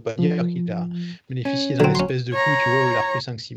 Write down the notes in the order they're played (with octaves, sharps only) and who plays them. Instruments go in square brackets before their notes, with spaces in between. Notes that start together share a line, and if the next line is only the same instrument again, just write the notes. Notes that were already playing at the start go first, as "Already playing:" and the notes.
[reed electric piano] F3
[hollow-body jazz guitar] C#4
[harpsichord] D3 C4 [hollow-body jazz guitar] F#3
[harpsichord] C#4 C6
[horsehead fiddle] C#5 A#5